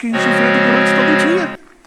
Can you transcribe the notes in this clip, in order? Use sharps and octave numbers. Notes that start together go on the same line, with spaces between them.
C#3 F3 G#3 C4 F#4 C#5